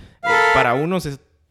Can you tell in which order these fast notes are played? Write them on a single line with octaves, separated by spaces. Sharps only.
F5 B5 A#4 A4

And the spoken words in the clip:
eh, para unos es